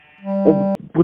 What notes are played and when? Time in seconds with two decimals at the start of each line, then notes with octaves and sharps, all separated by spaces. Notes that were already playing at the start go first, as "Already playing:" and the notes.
0.21 G3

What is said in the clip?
pour